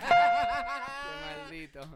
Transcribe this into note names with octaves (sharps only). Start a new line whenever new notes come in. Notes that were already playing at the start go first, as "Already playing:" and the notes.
F5